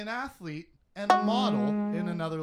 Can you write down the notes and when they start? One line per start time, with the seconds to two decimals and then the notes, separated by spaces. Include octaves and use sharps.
1.10 G#3 F#4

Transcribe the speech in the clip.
an athlete and a model in another